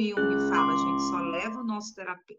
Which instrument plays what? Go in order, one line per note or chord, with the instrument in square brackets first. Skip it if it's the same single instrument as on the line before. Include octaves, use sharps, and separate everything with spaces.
[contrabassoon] C#2 [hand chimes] G#4 F#6
[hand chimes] C6 D6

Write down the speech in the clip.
Jung fala, a gente só leva o nosso, terapia,